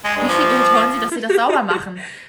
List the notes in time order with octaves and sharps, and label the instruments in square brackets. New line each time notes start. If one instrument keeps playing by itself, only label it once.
[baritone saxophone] G#3
G2
F3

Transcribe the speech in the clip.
Wie viel Geld wollen Sie, dass Sie das sauber machen?